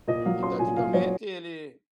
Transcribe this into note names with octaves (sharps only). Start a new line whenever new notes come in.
A#2 D#5
F#3 F5
C#4 C6
A#2 G#5
A#2 F5
F#3 C#5